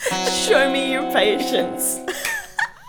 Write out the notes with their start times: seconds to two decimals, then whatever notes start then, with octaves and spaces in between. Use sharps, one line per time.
0.11 F#3 C4 E4 F#5